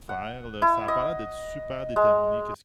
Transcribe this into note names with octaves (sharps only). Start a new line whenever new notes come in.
F#5
E4
D#5
G#3